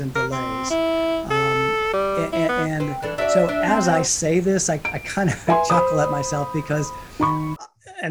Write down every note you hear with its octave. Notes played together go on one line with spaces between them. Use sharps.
A#4
C4
E4
A4
G3
E4
B3
C4 B4
E3 D4 A4
D4 F#4 D5 E5
D4
C4
F#3
D7
B4 E5 G#5 C6
C5 B5 D#6
D#3 B5 C#6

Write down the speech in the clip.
and delays. Um, and, and, so as I say this, I, I kind of chuckle at myself because, I